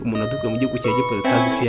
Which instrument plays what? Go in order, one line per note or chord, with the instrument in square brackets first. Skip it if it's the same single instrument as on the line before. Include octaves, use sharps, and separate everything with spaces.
[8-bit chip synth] D#5
[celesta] B4 B5 [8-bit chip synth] C#6
[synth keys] C4 C5 E5 [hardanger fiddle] C#4 E4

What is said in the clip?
umuntu wadukuye mu gihugu cya egiputa atazi icyo